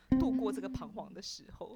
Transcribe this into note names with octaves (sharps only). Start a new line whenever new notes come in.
C4